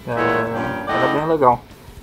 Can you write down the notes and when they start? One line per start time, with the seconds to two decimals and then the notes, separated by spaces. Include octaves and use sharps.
0.17 A2 E3 G#3 C#5 E5 F#5
0.53 G2 A#2 F3 C#4 G5
0.87 A3 E4 D5 D#5 F#5 G5